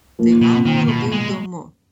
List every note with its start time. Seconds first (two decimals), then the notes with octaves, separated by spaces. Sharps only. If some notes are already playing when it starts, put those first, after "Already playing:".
0.19 A#2 F3 A#3
0.41 B2
0.65 D#3
0.88 B2
1.12 G#3